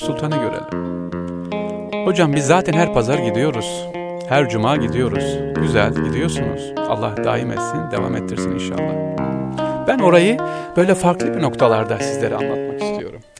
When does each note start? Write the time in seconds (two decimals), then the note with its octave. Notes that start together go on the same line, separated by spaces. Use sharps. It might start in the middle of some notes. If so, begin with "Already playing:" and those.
Already playing: A#2 D#4
0.32 D#4
0.72 F2
1.12 F2
1.52 G#3
1.93 G#3
2.33 C#3
2.73 G#3
3.13 F3
3.54 F3
3.94 F3
4.35 F3
4.75 D#2
5.15 C#3
5.55 D#2
5.96 D#2
6.36 C#3
6.77 D#4
7.17 A#2
7.57 F4
7.97 F#2
8.37 F#2
8.78 D#3
9.18 C2
9.59 D#4
9.99 D#3
10.39 F4
10.80 F#3
11.20 A#2
11.60 F4
12.00 C#3
12.40 C#3
12.81 G#3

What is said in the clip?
Sultan'ı görelim. Hocam biz zaten her pazar gidiyoruz. Her cuma gidiyoruz. Güzel gidiyorsunuz. Allah daim etsin, devam ettirsin inşallah. Ben orayı böyle farklı bir noktalarda sizlere anlatmak istiyorum.